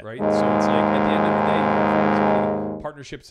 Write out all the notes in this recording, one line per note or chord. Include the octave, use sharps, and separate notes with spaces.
D#2 G#2 G#3